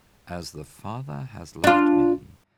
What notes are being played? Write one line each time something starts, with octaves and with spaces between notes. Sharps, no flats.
D4 F4